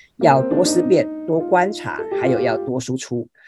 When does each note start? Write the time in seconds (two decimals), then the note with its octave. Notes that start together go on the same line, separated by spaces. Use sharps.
0.21 A#3
0.36 C4
0.51 D4
0.65 D#4
1.40 F4
1.99 A4
2.11 G4
2.23 F4
2.35 G4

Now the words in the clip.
要多思辨、多观察，还有要多输出。